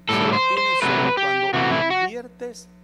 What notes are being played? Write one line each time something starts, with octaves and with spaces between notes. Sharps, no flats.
A2 G3 A4
C5
C5
C3 F#3 A3 B4
G4
C3 E3 A3 F#4
E4
F#4